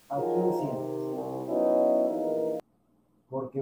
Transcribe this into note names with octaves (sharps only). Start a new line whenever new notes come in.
D#3 F3 F#3 G#4 A#4
C3 D#3
C2
F#3 B3 C#4 D#4 E4
A#1 E3 A#3 D#4 A#4